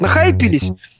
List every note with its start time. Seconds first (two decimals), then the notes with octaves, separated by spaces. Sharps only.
0.05 F#2
0.62 F#2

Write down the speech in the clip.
нахайпились,